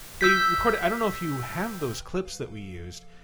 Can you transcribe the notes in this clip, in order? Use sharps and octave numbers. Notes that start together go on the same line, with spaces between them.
E6 G6 B6